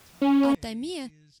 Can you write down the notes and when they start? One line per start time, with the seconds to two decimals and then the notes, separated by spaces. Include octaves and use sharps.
0.22 C#4